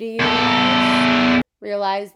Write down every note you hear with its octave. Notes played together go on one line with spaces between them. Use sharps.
E2 A4